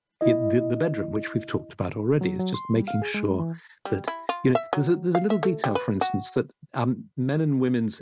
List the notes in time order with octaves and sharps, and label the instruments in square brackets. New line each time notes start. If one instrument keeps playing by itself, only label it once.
[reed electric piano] E4 D#5
F#3
F#3
C6
G3
F5
G#4
G#3
E3
[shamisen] G3
E4
F4
E5
F#3
F5
E5
A3
G3
B4
F#4